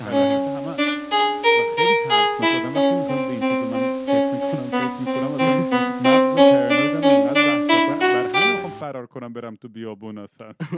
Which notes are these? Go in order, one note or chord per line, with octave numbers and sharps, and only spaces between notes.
C#4
D4
G#4
A#4
A#4
G#4
E4
C#4
C4
C4
C4
C#4
C#4
B3
C4
C4
B3
C4
C#4
D4
C#4
D4
E4
F#4
G4